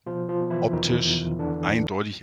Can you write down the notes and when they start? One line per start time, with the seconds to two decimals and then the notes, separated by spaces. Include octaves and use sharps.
0.06 B2 F3 F4
0.29 F3 F4
0.40 B2
0.50 E3 E4
0.72 E2 D#3 D#4
1.06 E2
1.39 D3 E3 D4
1.72 E3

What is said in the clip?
optisch eindeutig